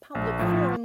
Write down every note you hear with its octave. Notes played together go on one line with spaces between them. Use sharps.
A#1
A2 F3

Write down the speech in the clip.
public forum